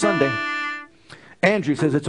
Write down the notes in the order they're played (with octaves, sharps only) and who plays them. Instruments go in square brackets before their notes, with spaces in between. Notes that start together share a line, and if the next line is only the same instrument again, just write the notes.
[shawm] D4 [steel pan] E4
[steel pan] F4